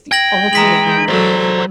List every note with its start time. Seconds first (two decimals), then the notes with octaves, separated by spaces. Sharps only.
0.12 G5 G#6 A#6 F#7
0.53 E3 G#3 A#5 B6 F#7
1.08 F#3 A4 C5 D5